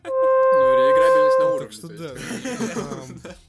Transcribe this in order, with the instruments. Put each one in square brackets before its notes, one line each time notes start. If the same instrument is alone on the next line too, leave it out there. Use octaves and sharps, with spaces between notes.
[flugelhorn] C5